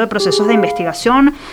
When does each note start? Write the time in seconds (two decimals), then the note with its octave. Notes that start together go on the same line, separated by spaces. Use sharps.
0.20 G4
0.30 G#4
0.39 B5
0.49 F5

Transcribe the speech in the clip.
de procesos de investigación,